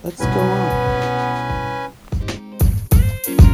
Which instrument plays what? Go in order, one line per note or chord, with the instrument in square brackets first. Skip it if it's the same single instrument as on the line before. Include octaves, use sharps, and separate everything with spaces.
[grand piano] C2 B2 [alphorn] B3 [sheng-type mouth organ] C#4 B4 G#5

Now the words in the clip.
Let's go on.